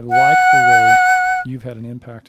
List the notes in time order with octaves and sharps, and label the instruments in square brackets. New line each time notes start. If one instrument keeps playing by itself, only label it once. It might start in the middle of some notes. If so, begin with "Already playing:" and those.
[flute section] F#5 F#6